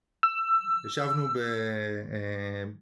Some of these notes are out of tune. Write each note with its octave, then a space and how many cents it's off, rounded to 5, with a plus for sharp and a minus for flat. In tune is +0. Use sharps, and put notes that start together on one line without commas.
E6 +20